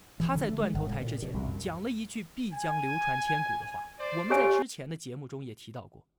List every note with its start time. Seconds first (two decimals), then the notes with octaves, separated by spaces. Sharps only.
0.20 E3
0.35 D3
0.49 A3
0.60 G#3
0.74 G1
0.86 A2
1.02 A#2
1.22 B2
1.34 C2
1.46 F#2
2.53 G#5
3.99 C5 D5
4.30 F4 G4 C#5 G#5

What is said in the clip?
他在断头台之前讲了一句必将流传千古的话。我们在之前的节目中也提到过。